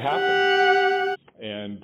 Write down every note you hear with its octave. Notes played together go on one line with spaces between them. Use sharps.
G4 F#5